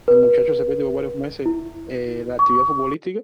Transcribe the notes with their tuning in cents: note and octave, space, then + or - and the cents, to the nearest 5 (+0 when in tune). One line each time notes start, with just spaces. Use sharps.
B4 -35
E4 +0
C#6 +30